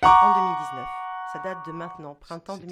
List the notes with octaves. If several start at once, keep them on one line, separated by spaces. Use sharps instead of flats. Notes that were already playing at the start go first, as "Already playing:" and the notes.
F#5 A#5 C#6 D6